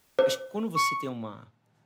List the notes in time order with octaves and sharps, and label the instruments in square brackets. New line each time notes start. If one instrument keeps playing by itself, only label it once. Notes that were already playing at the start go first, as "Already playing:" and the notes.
[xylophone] C5
[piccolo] C#6